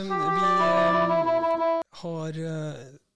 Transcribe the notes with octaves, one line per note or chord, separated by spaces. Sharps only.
G4
G4
D5
E4
D5
E4
E4
E4
E4
E4